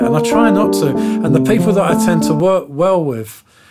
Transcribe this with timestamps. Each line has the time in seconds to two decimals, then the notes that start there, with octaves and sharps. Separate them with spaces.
0.01 A#3
0.31 D4
0.63 G3
0.95 A3
1.27 C3
1.58 F3
1.89 A3
2.21 D4